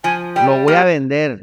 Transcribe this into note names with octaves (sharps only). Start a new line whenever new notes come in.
F3 G#5
G3 G5
G3 A#3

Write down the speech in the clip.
Lo voy a vender.